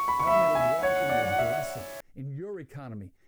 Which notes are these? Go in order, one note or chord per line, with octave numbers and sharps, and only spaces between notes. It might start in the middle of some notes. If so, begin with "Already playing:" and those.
Already playing: C#6
B5
C#6
E5 B5
G#5
C#5 F#5
D5
E5